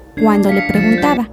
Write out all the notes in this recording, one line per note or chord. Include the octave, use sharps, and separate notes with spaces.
D4 G#6 C7
F5 B6 C#7
F3 G3 A6 C#7 E7
G6 B6